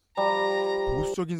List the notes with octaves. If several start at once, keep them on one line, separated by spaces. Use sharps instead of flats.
F3 G3 A#5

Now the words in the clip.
보수적인